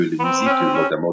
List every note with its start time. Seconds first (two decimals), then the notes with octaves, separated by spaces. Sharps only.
0.20 B3
0.24 C4
0.46 C#4
0.49 C4
0.75 C#4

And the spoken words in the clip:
les musiques, notamment